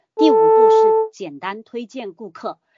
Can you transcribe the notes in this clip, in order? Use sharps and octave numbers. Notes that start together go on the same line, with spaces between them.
A4